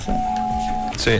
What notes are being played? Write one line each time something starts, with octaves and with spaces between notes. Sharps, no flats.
A3 F#5
A3 G#5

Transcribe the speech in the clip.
Sí. Sí.